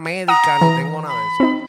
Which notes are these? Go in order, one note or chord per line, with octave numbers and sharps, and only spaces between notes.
F#5 A#5 D#6
E3
B5
C4 D#4